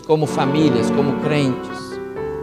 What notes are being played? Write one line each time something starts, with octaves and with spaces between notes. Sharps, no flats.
D3 F#3 A#3 D4 F#4
F#4